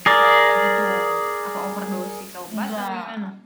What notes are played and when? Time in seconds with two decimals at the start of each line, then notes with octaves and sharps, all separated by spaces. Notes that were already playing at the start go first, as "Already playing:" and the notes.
0.06 G#4 A#4 D5